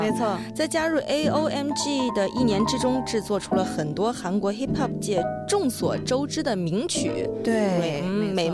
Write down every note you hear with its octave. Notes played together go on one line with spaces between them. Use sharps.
A#1 A#2 A3 A5
A1 A2 F#3
A5
A#5
A#5
C6
D#2 D3 A3 D4 A#5
C6
A#5
A5
G5
A1 A2 A3 C4 D#4 F#5
G1 G2 D#3 A3 D4
F#5
D#5
A1 G2 D#3 F#3
A2 A3 C4 D#4 D5
A#4
A4
G4
F#4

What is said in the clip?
没错，在加入 AOMG 的一年之中，制作出了很多韩国 hip hop 界众所周知的名曲。对，嗯美。